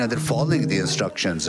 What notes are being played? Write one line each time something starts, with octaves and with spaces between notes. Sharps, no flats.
D#3
C#3
D#3
C3